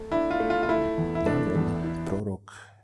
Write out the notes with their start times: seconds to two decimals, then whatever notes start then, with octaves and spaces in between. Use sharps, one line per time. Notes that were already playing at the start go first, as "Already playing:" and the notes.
Already playing: A3
0.12 D4 E4
0.31 F4
0.40 A3
0.50 F4
0.63 F4
0.69 A3 E4
0.98 E2
1.15 E4
1.26 A3 D4
1.55 E2
1.84 E4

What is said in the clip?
y, Daniel, prorok,